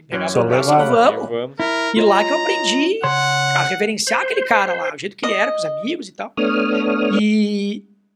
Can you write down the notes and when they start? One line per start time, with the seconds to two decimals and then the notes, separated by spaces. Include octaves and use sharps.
0.12 F#2 E3 C#4 F#6
0.50 G4 A4 C#5 F5 D6
0.78 C#5 F5 F#5 A#5 B5 D6
0.93 F#6
1.60 E4 A#4
1.97 F4 C#5 D#5 A#5
3.04 C#3 C#5 F#5 C6
4.07 C5
5.23 D#5
6.37 A3 B3 D4 C#5 D#6 F6